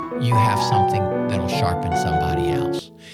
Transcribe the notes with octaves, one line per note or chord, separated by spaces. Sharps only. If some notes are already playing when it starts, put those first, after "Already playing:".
Already playing: E3 E4 C#6
B3
G3 B5
A#5
B2
G#5
F#3 G5
D4
B3
F#3
D3 F5
B3
F#3 F#5
D3 F#5
F3
C#4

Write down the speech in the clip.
you have something that'll sharpen somebody else.